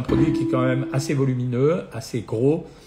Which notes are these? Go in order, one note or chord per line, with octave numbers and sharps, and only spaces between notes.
D4 E4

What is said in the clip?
produit qui est quand même assez volumineux, assez gros,